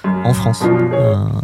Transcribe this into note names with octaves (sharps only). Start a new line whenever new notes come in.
F#2
F#2 B2 F3 D4 F4
G#4 C#5